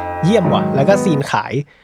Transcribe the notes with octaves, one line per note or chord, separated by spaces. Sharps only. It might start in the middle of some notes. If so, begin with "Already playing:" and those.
Already playing: F2 D#4
G#2 D#3 F#3
B3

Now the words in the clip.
เยี่ยมว่ะ แล้วก็ซีนขาย